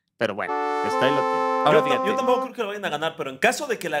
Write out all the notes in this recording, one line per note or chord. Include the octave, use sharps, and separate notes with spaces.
D4 F#4 A4
C4